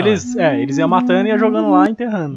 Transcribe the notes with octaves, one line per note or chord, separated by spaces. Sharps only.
B3
C#4
C#4
A3
B3
B3
E4
D4